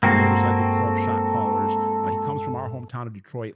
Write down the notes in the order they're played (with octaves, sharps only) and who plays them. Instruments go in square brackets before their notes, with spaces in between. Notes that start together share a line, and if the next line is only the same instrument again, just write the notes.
[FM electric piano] G2 G#3 [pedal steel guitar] A#3 C4 F#4 [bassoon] A4